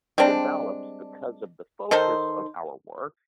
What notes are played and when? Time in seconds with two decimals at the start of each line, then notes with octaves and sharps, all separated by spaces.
0.18 G3 G#3 C4 D4
1.91 D#3 D#4 A4 C5